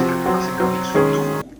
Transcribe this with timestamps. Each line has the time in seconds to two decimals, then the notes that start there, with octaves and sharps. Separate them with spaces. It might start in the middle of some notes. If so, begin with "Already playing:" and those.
Already playing: C3 F3 C4 F#4
0.26 F#3 C4 F#4
0.60 F#3 C4 F#4
0.94 D#3 G#3 C#4 G#4